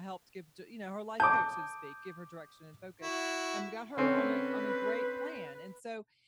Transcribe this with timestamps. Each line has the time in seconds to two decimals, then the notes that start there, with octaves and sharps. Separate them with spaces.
1.20 A5 D6 D#6 G6
3.01 E4 F#4
3.97 D3 C4 C#4 B4